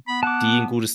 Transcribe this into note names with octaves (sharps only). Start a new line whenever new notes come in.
B3 B5
F#5 A5 D6